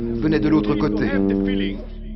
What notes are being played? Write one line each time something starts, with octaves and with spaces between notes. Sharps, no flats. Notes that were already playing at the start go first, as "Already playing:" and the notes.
Already playing: A#2
G#2
G2